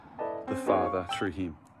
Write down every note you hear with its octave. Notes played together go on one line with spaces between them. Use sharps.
E4 A4 B4 D5 D#5 A5
C4 C#4
B3 D#4 F#4 G#4 C5 C#5
F5 C#6
G5 E6 F#7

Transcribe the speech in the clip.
the Father through him.